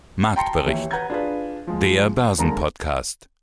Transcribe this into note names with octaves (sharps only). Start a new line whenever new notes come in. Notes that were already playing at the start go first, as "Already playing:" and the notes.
G5 A5 A#5 C6 C7 C#7
D#2 E3 G4 C#5 E5
B4 F#5 A#5 G6 G#6
D4 F4 G#4 B4
F3 G#3
B1 D3 G#3 A#3 A5 A#5